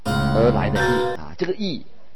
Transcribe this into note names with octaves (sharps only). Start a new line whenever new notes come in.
C#2 A2 F4 F#5
B2 G#3 A#3 G6 A6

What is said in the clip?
而来的义啊，这个义